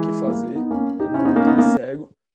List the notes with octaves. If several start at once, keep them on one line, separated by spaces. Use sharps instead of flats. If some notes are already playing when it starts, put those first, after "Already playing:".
Already playing: E3 G#3
G3 A#3
B3 D#4
A#3 C#4
D#4 G4
C#4 E4
B3 D#4
A#3 C#4
B3 D#4
A#3 C#4